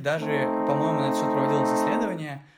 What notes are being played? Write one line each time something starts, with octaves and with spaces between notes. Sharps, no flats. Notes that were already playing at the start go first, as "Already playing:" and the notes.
A3 C4 D#4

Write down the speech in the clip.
даже, по-моему, на этот счет проводилось исследование.